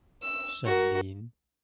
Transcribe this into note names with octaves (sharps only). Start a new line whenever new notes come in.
E6
F#4 A#4